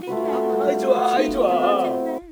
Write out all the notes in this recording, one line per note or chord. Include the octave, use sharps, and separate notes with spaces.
A3 F4 F#4 B4
B3
C4 B4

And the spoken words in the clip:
기다린 날, 아이, 좋아, 아이, 좋아. 지워진 날.